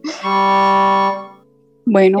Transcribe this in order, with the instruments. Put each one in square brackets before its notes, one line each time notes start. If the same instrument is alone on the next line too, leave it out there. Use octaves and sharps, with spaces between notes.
[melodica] G3 C#6